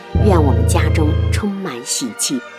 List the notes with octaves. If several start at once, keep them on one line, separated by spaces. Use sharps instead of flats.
E2 A2